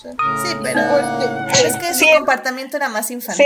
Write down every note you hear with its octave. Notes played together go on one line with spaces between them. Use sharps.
A2 C#3 A#4 D#6
D#4 D5 E5 F#5